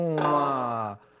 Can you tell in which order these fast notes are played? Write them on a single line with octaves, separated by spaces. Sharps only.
G#3 F3 D3